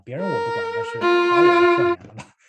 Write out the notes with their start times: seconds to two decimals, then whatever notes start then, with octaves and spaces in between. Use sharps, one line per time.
0.20 A#4
1.02 F4